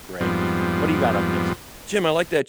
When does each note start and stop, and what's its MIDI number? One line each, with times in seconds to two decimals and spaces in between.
0.21 1.53 41
0.21 1.53 44
0.21 1.53 53
0.21 1.53 55
0.21 1.53 59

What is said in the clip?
Greg. What do you got up next? Jim, I like that